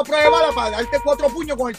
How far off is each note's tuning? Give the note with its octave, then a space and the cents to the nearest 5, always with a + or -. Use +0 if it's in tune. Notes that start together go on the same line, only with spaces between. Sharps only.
A#4 +25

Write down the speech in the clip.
a prueba de bala para darte cuatro puños con el